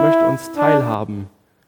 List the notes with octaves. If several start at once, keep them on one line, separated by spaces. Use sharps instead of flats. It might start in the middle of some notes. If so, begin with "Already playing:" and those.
Already playing: E4
D4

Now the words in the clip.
möchte uns teilhaben